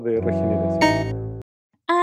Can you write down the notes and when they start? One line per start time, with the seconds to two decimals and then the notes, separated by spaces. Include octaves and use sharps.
0.16 F#2 E3
0.81 A1 D#4 A#5 C#7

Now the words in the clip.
de regeneración?